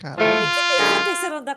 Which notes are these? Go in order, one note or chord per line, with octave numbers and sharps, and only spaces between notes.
A2 F3 A3 F4
F#2 D3 G#3